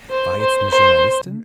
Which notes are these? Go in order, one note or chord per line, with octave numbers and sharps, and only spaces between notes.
C5
C5
C5